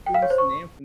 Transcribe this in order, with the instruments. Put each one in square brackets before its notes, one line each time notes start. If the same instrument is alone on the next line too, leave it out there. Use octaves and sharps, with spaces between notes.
[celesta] G5
F5
C#5
C5
C#6